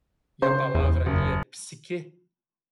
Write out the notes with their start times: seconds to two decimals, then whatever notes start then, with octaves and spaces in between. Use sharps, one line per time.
0.42 C#3 C5 C6
0.75 E2
1.06 F#1